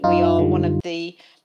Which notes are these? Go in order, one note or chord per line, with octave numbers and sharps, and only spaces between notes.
F#2 D#4 F4
D3 G3